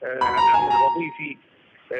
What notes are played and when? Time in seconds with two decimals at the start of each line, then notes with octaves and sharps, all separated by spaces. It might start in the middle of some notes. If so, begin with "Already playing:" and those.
0.21 B5
0.37 A#5
0.54 G#5
0.70 A#5